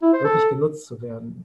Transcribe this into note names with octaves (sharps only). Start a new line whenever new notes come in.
E4
C5
A4